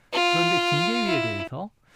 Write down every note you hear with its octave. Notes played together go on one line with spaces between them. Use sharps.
F4
E4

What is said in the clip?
그런데 징계위에 대해서